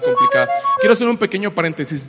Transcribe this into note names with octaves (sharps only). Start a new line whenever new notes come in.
B4
C#6
C#5
F5
C#6
C5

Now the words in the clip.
complicada. Quiero hacer un pequeño paréntesis.